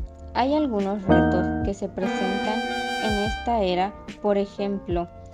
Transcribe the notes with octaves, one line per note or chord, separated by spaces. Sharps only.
E2 A#3 D#4 F#5 G6
A#3 B3 G5